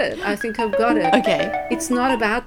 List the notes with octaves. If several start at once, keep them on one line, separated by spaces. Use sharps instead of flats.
G6
G#6
A#5
C#5
D#4
G5
E5
D5
F#5
E4
C#6
A#5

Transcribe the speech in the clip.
it. I think I've got it. Okay. It's not about